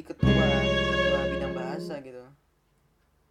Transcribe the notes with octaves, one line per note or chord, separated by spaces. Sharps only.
C2 F3 G3 G#3 C#5